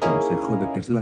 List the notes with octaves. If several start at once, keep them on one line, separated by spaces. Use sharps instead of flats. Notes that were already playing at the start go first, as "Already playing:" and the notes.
A#3 C#4 D#4 E4 G#4 A#4